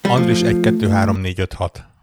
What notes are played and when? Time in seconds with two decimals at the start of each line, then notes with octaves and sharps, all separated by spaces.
0.05 G3
0.17 F3 A3
0.40 F4
0.63 A3
0.86 A3